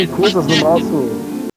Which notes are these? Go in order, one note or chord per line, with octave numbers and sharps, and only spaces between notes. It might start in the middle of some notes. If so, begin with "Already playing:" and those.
Already playing: E2
C3 F3
E2
B2 G#3 C#4 F#4
G2
E3 A3 C#4 E4
G3
A#3 D4
D3
F3 A3 C4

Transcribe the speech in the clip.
inclusas no nosso.